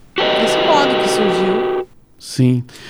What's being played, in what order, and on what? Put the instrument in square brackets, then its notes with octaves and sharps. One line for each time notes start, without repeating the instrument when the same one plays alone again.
[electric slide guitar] F#4 G4 A4 B4 D#5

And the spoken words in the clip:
desse modo que surgiu. Sim.